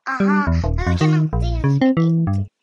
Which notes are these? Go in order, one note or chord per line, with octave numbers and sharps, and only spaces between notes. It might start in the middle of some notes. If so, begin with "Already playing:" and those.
G3
E2
D#1
F2
D#3
A#1
C#3
C4
E3
G2